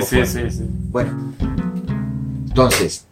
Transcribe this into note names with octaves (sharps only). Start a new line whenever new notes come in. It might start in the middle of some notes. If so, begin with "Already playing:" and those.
B1 E2 F#3
A#2 C#3
F#1 D#2 C3 A3
F3 F#3 A3 B3
D2 C3 G#3
G1 B2